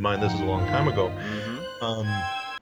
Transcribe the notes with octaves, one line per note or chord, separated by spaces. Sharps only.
F3 D#4 F#5 G5
G1 D#3 F4 C5 F5 B6
D#5
C5 F#6
G5 C6 E6 G#6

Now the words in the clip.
mind this is a long time ago mm-hmm. um,